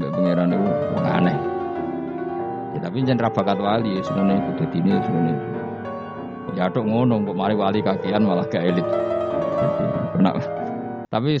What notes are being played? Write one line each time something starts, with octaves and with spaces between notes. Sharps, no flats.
C#5
D5
D#5
E5
G2 D3 F#3 A3 F5
D5
D#5
C#5
F#4
F#2 C#3 F3 A#3 G4
F#4
G4
F#4
F4
E2 C3 E3 G3 E4
E4
F4
F#4
G4
C2 A#2 G3 A#3
A2 F#3 A3 G#4
G4
G#4
B4
A#4
B4
D2 C3 E3 B4
C#5
C#5
D#5
F5
C#2 C3 D#3 G3
A#2 F#3 A3 F#5
G#2 D#3 G3 A#3
C#5
C#2 B2 F#3 A3
B4
A4
F#2 D3 F#3
G#4
A4
G#2 E3 G3 A#3
A#4
B4
A2 F#3 A3 B4
D5
A2 F3 A3 D#5
D5
E5
D#5
E5
D#5
D#2 C#3 E3 G#3 D5
C#5
D5
E5
D#5
E5
G#2 E3 G#3 D#5
D#5
D5
F5
C2 A#2 G3 A#3 F#5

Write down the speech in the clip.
mbak pangeran itu wong aneh. Ya tapi jangan rabakat wali, semuanya ikut jadi ini, semuanya ikut. Ya dok ngono, kok mari wali kakean malah gak elit. Jadi, kena. Tapi